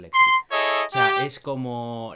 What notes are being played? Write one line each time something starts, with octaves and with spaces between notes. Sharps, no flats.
C6
E4 G#4 A4 C#5 D#5
G4